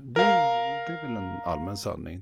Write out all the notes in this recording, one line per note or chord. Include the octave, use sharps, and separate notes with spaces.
A#4 F5